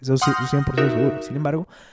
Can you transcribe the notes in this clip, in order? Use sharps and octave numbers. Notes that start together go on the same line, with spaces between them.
F#5 C6 D#6 F6 G6 A#6
D#4 F#4 A#4 E5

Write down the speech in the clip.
Eso es 100% seguro. Sin embargo,